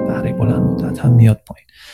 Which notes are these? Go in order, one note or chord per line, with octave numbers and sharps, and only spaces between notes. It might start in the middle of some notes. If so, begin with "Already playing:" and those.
Already playing: B1 A2 G3 C4 D#4 C5
E2 C3 D#3 A3 D#4
A2 E3 B3